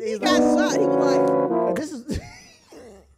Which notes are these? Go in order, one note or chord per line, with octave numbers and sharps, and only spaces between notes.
B3 D4 D#4
D2 D3 F3 C#4 F#4 B4
F3 A#3 E4